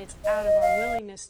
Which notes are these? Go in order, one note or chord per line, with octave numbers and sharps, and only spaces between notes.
D#5
F5